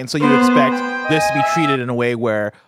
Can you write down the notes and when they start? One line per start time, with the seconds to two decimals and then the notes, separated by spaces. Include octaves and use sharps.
0.20 B3 C5
0.71 G5
1.06 D#5 G#5
1.40 E5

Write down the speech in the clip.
And so you expect this to be treated in a way where